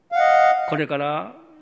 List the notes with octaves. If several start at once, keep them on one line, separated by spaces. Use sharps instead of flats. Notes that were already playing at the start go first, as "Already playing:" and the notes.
D#5 F5 F#5